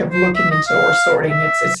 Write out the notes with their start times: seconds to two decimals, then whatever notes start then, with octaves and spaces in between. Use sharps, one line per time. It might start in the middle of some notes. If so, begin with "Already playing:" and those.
0.12 C5
0.35 E5
0.51 D#5
0.68 F5
1.30 E5